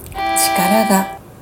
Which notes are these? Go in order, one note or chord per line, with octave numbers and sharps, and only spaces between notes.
E4 G4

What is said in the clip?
力が